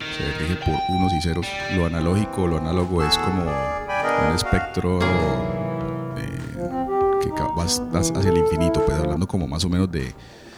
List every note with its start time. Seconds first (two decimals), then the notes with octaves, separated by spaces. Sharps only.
0.01 D#3
0.63 G5
1.43 G3
1.95 E3 C4
2.99 E2 F#4 G#4 A4 E6
3.45 G#4 D5
3.88 D5 G5 G#5 B5
4.03 B3 D4 G#4 A#4 D#5
4.45 F#4 F5
5.00 G#2 C3 E3 F#3 A#3 D4 F#4 G#4
6.54 F3
6.69 C4
6.88 G4
7.30 D#4
7.63 B3
7.88 E3
8.10 C3
8.25 A4
8.57 E4
8.77 A4
8.93 F3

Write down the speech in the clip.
Se rige por unos y ceros. Lo analógico, lo análogo es como un espectro eh, que ca- va hacia el infinito, pues hablando como más o menos de